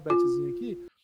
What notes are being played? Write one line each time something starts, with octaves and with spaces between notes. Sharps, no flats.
F4